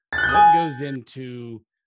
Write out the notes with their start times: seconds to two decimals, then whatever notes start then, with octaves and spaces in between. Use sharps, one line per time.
0.13 A6
0.18 F#6
0.23 G6
0.29 D#6
0.34 G#5